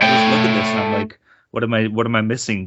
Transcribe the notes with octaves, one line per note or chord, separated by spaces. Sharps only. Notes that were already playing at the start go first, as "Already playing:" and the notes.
A3 G5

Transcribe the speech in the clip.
I just look at this and I'm like, what am I what am I missing?